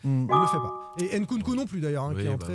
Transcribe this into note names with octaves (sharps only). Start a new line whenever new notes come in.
F#4 D#5 G#5 D6 D#6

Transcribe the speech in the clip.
Mm. Il le fait pas. Et Nkunku non plus d'ailleurs, hein, Oui, qui est bah entré.